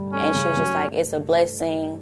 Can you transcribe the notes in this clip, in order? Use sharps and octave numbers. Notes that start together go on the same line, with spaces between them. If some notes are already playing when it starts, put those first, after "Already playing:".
Already playing: G3
A3 C#4
C#3
F#3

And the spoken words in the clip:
And she was just like, it's a blessing.